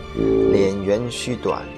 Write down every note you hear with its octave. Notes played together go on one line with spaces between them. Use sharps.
A1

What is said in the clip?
脸圆须短。